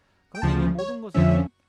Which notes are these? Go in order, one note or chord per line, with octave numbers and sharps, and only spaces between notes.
G5
D2 C#3 F3 A5
C#5
F2 D3 F3 C#4 E5